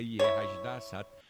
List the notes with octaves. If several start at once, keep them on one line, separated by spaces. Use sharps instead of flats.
E4 C#5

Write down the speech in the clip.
800